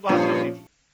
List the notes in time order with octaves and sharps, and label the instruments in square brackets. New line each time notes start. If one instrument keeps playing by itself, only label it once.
[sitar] G2 [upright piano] A#2 F3 C#4 F4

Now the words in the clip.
کو حاصل ہوتی تھی۔